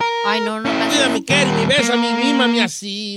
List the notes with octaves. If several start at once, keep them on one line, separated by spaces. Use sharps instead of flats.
A#4
C#4 E4
D#2 G3
A#3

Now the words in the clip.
Ay, no, no me haces. Cuídame, Kerry, bésame, mímame así.